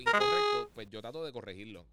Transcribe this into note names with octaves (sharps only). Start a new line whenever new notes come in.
A#4
G#3
G#4